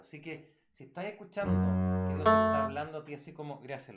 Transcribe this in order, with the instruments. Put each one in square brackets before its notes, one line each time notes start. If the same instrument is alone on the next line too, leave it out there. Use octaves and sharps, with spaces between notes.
[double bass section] F#2
[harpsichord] A3